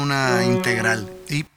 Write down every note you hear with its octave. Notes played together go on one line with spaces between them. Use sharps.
F#3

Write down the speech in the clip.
una integral. Y